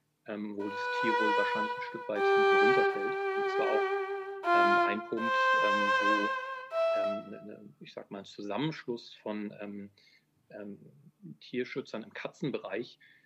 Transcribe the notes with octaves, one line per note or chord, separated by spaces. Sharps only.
B4
G4
G4
F4
C5
E5